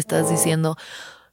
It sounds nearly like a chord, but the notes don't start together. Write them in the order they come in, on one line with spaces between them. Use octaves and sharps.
A3 A2 D#3 E3 G#3